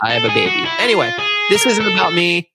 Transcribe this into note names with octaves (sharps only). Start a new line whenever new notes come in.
A4
G#4
F#4
E4
F4
G#4
A#4
A4
A4